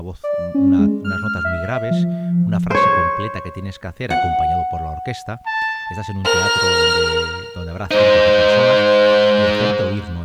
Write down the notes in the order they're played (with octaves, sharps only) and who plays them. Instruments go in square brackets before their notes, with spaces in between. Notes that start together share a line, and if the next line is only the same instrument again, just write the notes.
[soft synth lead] D5
C#4
G#3
F6
E5
F3
[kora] C5 C#5
[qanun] F#5
[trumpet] A5
[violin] A#4 F6
[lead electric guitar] G#2 D#4 [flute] C5